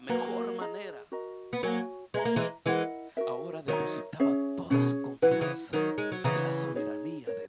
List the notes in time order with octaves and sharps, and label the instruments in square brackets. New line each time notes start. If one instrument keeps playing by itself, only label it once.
[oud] F#3 A#3 [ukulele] B4 F#5 A#5
[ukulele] G#4 D#5 A#5
F#4 A#4 D#5 A#5
[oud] B3
[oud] F#3 A#3 [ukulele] F#4 C#5 G#5
[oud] G#3 [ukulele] B4 E5 A#5
[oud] A#3
E3 G#3
[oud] E3 G#3 [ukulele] E4 A#4 D#5 F#5
[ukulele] F#4 A#4 E5
[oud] D#3 F#3 [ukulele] A#4 C#5 E5 A#5
[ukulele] C#4 G#4 C#5 E5
[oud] B2 D#3 [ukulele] C#4 G#4 C#5
[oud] E3 [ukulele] E4 B4 F#5
[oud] F#3
C#3 E3
[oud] D#3 F#3 [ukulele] D#4 A#4 C#5
[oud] G#3
F#3
[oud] C#3 E3 [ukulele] G#4 C#5 F#5 A#5
[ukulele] D#4 G#4 C#5
A#4 C#5